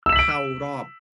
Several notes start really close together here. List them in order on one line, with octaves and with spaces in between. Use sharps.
E6 E7 B6 F#7 D7